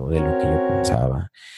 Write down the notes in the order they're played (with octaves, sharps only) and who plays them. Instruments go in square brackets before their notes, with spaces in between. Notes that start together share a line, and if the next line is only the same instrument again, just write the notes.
[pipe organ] C4 C#4 F#4 A#4 C#5